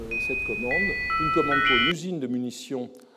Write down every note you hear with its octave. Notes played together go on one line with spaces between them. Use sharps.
D#7
B6
E6
E6 F#6 A#6
C7 D7 F#7 G7